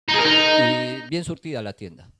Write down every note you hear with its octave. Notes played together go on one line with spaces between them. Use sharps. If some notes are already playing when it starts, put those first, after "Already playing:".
D#4
G#4
A#4
D#4